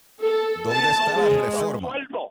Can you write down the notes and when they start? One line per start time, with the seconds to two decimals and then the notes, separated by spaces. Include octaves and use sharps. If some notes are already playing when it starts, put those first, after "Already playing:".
0.23 A4
0.71 A5
1.16 G#3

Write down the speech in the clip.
¿Dónde está la reforma?